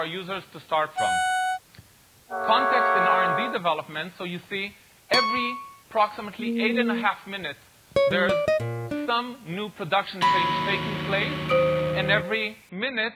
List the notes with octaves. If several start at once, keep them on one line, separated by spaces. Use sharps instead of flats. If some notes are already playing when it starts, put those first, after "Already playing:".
F#5
A#3 G4 A4 C#5 E5 F#5
C#6
A#3
C#5
G3
D5
D#5
A#2
D4
D#2 F#3 B5
C5 D#6 D7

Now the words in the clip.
our users to start from. Context in R&D development, so you see every approximately eight and a half minutes, there's some new production change taking place, and every minute